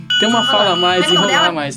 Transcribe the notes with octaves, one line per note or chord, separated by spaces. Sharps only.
F#6 F#7
D#6
F#6
D#6 F#7
D#6
F#7
F#6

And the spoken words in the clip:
ter uma fala a mais, Como é é enrolar mais.